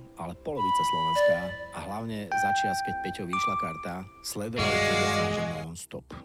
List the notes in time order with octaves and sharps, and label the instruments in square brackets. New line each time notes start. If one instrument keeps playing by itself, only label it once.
[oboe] B5
[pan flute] D5
[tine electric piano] G5
D6
[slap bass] G2 B2 D#3 [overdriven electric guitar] G#3 [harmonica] F#4 D5 F5